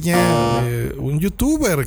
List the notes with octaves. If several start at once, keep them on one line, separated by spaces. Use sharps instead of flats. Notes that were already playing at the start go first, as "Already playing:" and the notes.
A#2 A#3